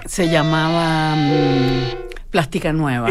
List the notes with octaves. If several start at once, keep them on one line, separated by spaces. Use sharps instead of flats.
G4 E5
D4 G#4 G5
F4 F#4 A#4 B4